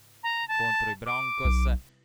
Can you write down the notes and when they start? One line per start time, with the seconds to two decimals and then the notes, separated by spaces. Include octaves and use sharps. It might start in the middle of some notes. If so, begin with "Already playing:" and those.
0.23 A#5
0.48 A5
1.06 D6
1.45 B1